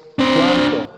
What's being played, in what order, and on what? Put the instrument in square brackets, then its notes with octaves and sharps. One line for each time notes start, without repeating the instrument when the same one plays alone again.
[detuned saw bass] C4 [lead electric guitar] D4 C5